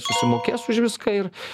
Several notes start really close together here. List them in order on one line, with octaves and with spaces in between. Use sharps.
C#6 F5 A#5 B4 B5